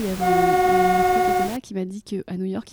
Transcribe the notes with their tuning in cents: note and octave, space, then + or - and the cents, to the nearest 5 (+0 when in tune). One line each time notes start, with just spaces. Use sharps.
F#4 +0 F#5 -45